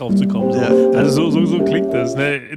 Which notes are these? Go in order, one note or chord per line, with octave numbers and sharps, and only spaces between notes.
G3 A#3 E4
C4 G4 C5 G5
A#3 C#4 G4 C5
G#3 C#4 E4 A#4
G3 A#3 C#4
C#4 E4 G4 A#4 E5
F4 A#4 C#5 E5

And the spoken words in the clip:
raufzukommen. So. Ja, also so, so, so, klingt das. Ne?